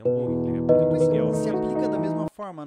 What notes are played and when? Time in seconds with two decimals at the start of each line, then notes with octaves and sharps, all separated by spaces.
0.05 B2 B4
0.26 E2
0.48 E2
0.69 D#3 B4 D#5
0.91 D#3
1.01 B4
1.12 A3
1.33 D#4
1.54 F#4
1.75 D#4
1.96 E3